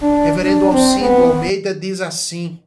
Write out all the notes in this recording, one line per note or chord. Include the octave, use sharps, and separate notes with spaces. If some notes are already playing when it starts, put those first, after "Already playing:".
Already playing: D4
D4
C4
B3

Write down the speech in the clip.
reverendo Alcindo Almeida diz assim: